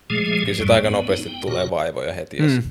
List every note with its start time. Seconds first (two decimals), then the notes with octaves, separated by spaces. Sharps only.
0.10 A#2 F3 G#3 A3 G#4
0.60 F#2 A2 G3
0.84 B3
1.09 B3 D#4
1.26 G5
1.48 A#2 F#4